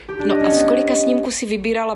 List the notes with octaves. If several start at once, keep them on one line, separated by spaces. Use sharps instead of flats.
G4
D4
D#5
C#4
B3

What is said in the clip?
No a z kolika snímků si vybírala?